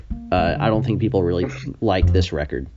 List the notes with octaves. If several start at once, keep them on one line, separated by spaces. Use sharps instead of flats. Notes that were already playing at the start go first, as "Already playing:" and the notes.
A#3
G#3
D#3
D3
C3
F2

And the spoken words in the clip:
uh, I don't think people really like this record.